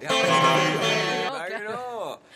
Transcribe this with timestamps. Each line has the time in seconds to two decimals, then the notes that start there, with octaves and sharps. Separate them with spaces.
0.09 A3 C4
0.23 F#3
0.28 C3 E3
0.41 C3 E3
0.54 D#3 F#3
0.81 F#3 A3